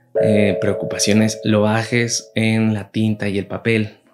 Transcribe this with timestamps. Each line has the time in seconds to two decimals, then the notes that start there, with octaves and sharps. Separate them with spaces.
0.15 A4 C#5 D#5 E5